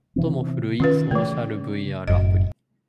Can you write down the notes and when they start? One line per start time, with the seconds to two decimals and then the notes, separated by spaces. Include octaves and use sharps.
0.16 C3 E3 B3
0.80 D#3 C#4 F4 B4
1.11 C#3 E3 A3
2.08 F#1 F#2 A2 D#5